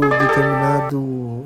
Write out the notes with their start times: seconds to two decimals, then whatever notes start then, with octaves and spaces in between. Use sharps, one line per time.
0.02 G#4
0.11 D5
0.20 G4
0.29 A4